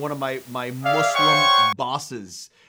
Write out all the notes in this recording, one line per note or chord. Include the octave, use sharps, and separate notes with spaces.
G#4 D5 E5 F5
C5 C#5 F#5 G5 C6 C#6